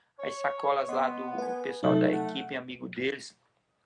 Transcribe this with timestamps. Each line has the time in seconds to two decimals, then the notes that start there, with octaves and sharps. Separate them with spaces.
0.19 C#5
0.89 B3 D#5 C6
1.38 B4 G#5
1.83 C3 F#3 A3 D#4
2.13 F#5